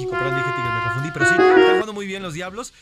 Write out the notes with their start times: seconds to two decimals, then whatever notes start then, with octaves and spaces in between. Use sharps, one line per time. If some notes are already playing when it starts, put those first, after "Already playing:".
Already playing: F#4
0.12 F4
0.29 F4
1.20 F4 F#4
1.38 F#4 G#4
1.51 B4
1.56 F#4 A#4